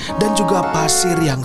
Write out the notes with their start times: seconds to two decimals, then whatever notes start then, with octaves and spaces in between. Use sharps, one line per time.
0.08 C#4 D#4
0.63 F#4 A4 F5 F#5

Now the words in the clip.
dan juga pasir yang